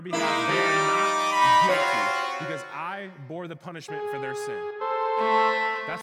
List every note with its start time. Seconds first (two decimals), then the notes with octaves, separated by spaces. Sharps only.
0.13 G#3 A#3 D#4 E4 D6
0.48 F3 G3
1.32 B5
1.69 C4 F4 F#4 C#5
3.88 G#4
4.81 A4 C5
5.18 A3